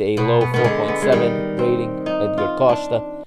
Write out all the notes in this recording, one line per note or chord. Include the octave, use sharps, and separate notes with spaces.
B2 B3
B3
D#3 B3
D3 G#3
B3
G#3
D#3 G3
C4
D#4
F4
D4